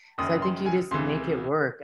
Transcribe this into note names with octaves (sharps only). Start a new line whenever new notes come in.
F#1 F#2 D#3 D#6
C6
G#5
C#2 C3 E3 C6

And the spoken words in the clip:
So I think you just make it work.